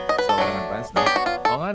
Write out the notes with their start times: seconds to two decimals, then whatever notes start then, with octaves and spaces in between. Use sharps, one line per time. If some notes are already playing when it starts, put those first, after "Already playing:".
Already playing: F#3 B3
0.09 D#5
0.18 B4
0.29 A4
0.38 F#3 A3 D4
0.96 F#3 B3 D4 G#4
1.06 G4
1.16 F#4
1.26 F4
1.45 A4